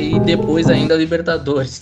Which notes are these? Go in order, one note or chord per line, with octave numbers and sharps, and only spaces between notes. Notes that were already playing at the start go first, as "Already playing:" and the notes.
Already playing: B2 G#3 F#4
B2 G#3 G4
A4
C3 F3 G#3 A#4